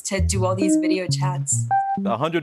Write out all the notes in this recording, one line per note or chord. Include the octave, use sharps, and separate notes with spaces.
E2
A2
D#4
C#3
A#2
G5
G3